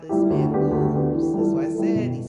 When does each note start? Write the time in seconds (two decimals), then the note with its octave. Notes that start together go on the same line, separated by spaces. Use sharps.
0.09 G3 E4 G4
0.30 D2
0.51 D3 B3 G4
0.71 D2
0.93 D3 B3 G4
1.13 E3
1.34 G3 E4 A4
1.54 E3
1.75 G3 E4 A4
1.95 B2